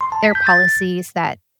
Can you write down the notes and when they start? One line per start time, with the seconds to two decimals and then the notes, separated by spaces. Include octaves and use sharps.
0.01 C6
0.12 A5
0.24 B6
0.35 G6
0.47 A6